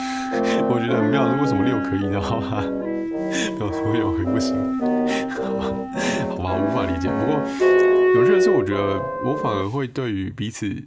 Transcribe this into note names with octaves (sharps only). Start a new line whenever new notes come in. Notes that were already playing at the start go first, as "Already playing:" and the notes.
Already playing: C4
A#2 F3 A3
A2 F3 A3 C#4
D4
C#4
C#2 B2 G3
E2 B2 G3 B3
C4
E2 B2 G3 C#4
F4
E4
D#2 D#3 F#3
D#2 D#3 F#3 E4
F#2 C#3 E3 G3 C4
D#2 D#3 F#3 B3
C4
C2 A#2 G3 C4
E2 B2 F#3 A3
G2 E3 A3 C#4
C#2 B2 F#3 A3
E2 C3 F3 G#3 F#4
G2 E3 G3
E2 C#3 E3 C5
D#2 D3 F#3 A3